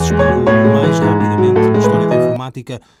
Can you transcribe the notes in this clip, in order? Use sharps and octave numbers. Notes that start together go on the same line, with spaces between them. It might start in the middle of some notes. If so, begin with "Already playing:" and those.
Already playing: E2
G#3
C#5
B2
A2 C#5
G#3
E3
G#2
G#2
F#3
A2 A4
G#3
B4
E3
B2 D#5